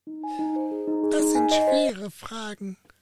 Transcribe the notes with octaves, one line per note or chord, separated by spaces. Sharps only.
D#4
G#5
D#4
C5
G#4
D#4
G#4
D#4
G#5
D#5
C5